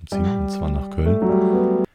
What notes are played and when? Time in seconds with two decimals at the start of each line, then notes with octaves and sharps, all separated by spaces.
0.12 G3
1.06 A3
1.22 F#3
1.29 G3
1.53 B3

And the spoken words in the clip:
umziehen. Und zwar nach Köln.